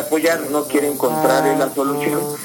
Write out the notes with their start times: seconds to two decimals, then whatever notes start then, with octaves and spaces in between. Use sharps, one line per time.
0.27 C3
0.67 C3
1.07 D#3
1.85 D3